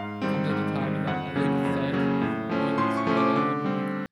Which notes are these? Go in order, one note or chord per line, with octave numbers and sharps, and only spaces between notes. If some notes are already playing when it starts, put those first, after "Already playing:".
Already playing: G#2 F5
D#3 G3 C4
G#2
D#3 G3 C4
F2 F#5
C#3 F#3 A#3 C#4
F2
C#3 F#3 A#3 C#4
A2
F3 A3 C#4
A2 C6
C#6
F3 A3 C#4
D6
D3 D6
G3 C4